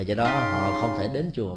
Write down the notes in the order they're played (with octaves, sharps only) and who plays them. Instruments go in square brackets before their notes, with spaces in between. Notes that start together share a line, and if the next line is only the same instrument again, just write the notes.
[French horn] C#3 [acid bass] D#4 [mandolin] F4 G4 [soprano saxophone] C6